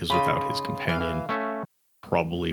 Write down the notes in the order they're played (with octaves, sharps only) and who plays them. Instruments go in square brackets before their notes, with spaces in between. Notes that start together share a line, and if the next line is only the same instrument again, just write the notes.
[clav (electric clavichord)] C#3 [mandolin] D#4 F4 B5
[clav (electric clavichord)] E3 [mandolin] F5
[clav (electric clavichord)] E3
A3 C#4 E5